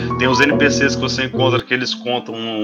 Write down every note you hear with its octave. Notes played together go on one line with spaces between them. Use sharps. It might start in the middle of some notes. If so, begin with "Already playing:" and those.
Already playing: E2 B2 A#3
C#6
A#5
B5
B4
E2 B2 A#3 C#5
A#2 A#3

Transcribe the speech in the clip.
Tem os NPCs que você encontra que eles contam,